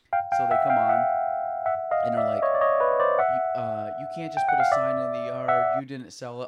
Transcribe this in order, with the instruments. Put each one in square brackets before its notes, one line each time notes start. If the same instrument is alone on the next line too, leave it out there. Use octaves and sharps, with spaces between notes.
[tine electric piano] F5 G5
F5 G5
E5 F#5
F5 G5
E5 F#5
E5 F#5
D#5 F5
D5 E5
C#5 D#5
D5
C#5 D#5
B4 C#5
C5 D5
E5 F#5
G5
F#5
F5
D5 E5
E5 F#5